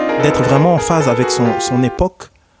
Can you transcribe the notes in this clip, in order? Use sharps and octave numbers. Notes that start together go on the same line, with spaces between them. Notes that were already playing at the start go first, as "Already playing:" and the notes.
Already playing: C4 D4 D#4 F4
G#4 A#4
A4 B4
A4 B4
A4 B4
G#4 A#4
G#4 A#4
A4 B4
F#4 G#4
F4 G4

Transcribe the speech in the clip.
d'être vraiment en phase avec son, son époque,